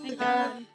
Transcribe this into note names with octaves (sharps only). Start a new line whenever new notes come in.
B3